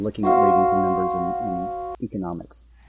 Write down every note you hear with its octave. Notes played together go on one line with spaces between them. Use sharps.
F#4 C5 F5